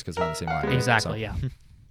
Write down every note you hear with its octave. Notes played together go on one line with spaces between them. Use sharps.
A#4 E5
F5 F#5
G#3 B3